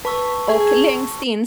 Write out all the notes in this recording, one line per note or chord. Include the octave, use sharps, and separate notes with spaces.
B4 A5 C#6 E6
G#4
G#4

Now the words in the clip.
och längst in